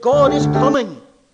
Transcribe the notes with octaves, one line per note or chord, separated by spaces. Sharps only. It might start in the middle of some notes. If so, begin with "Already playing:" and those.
D2
D3 A3 D4 G4
D2
D3 A3 D4 G4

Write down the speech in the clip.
God is coming.